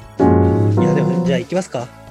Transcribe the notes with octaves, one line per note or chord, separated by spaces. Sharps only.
F#2 A#2 F3 G#3 C#4 F#4
G#2
D#3 F#3 B3 F4
F3